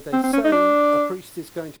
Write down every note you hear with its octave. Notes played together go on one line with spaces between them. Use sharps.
C4
C4
C#4
D#4
D4